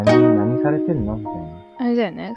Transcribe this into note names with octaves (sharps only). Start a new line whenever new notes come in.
D#4 F#4